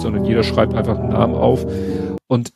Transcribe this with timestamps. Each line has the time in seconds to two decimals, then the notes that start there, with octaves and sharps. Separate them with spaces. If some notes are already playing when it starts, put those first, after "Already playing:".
Already playing: E2 G#5
0.13 B2 G3
0.34 E2
0.56 B2 G3
0.79 E2 E5
1.00 B2 G3
1.23 E2 A#4
1.44 B2 G3
1.66 G2 A#4
1.88 D3 F3 A4